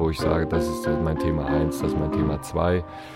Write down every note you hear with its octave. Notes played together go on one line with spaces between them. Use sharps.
A#3 D#4 G4 A#4 C#5
A#3 F4 C5
A#3 F4 C5
C#4 F4 C5
C#4 F4 C5
G#3 D#4 G4
G#3 D#4 G4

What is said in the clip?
wo ich sage, das ist mein Thema 1, das ist mein Thema 2